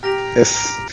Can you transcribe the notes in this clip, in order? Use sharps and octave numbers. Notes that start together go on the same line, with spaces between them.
G4 A#5 F6 A#6 D7 F7
A#5 F6 A#6 D7 F7